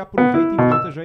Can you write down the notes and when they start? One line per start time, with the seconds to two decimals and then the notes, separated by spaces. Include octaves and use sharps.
0.18 B3
0.34 E4
0.58 B2
0.72 E6